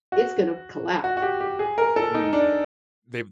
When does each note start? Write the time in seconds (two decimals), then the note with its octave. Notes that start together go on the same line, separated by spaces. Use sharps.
0.12 F#4
1.04 F#4
1.17 F#4
1.22 G4
1.41 G4
1.59 G#4
1.78 A#4
1.96 A4
2.14 D#4
2.33 D4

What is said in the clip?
it's going to collapse. They've